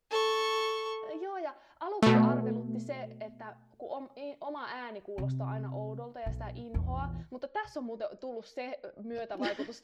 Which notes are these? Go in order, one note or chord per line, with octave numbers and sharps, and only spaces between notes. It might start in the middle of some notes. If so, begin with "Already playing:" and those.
A4 C#6
B2 A3
C3
B1 B2
A#1 E2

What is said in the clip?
Joo, ja aluksi arvelutti se, että kun oma ääni kuulostaa aina oudolta ja sitä inhoa, mutta tässä on muuten tullut se myötävaikutus,